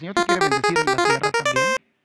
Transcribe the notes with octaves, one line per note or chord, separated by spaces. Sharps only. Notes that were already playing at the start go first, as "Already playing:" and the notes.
F4
F4
G4
G#4
G#4
A#4
G4
F4
G#4
A#4
G#4
A#4
D5
C5